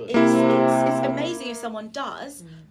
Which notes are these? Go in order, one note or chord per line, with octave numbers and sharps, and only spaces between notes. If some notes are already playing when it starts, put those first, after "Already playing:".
C3 A#3 E4